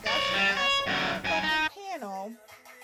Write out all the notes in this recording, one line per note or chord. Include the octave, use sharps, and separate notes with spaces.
C#5 D5
G3
C#5
F#2 D3
F#2 G#5
D#4